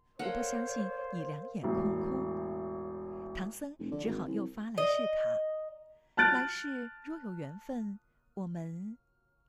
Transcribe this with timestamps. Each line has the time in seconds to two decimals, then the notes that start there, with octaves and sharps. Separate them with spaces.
0.19 A4 A#4 C5 C#5 F5 F#5
1.63 E1 A1
3.79 F1
3.92 D3
4.04 G#1
4.26 C2
4.78 D#5
6.17 A5 F6 F#6 A6 D7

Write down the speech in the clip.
我不相信你两眼空空。”唐僧只好又发来誓卡：“来世若有缘分，我们……”